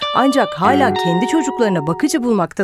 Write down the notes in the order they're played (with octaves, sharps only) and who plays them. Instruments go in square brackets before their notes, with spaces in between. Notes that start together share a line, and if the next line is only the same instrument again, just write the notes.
[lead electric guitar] D5
[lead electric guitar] G2 [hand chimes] F#4 G#4 F#5
[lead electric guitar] A#5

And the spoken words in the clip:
Ancak hala kendi çocuklarına bakıcı bulmakta